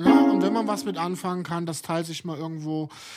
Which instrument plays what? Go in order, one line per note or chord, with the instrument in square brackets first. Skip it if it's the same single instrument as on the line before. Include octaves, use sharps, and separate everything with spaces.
[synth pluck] C4 C#4 E4 G#4 F5 A#5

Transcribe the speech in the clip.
Ja? Und wenn man was mit anfangen kann, das Teil sich mal irgendwo